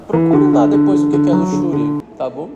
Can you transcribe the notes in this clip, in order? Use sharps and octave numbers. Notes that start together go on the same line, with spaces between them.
E3
D3
D3
D3
D3
D3
F#3
D3
D3